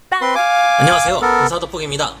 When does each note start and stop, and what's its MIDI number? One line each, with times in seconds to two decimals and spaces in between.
0.21 0.35 60
0.21 0.35 71
0.21 0.35 84
0.35 1.16 77
0.35 1.07 80
0.35 1.07 86
1.22 1.47 59
1.22 1.47 69
1.22 1.47 70